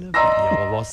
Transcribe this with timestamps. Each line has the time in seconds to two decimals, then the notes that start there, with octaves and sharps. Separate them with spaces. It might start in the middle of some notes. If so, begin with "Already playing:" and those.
0.14 D5 D#5 A#5 C6 E6 A#6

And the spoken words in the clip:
là, puis on va voir si